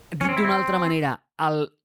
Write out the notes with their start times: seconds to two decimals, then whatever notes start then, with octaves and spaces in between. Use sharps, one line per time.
0.21 C#4
0.29 C4
0.37 E4
0.44 C4